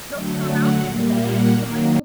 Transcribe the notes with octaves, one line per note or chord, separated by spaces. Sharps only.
D3 F#3 A3 G5
F#5
A#2 G3 A#3
F#5
D#3 F#3 A#3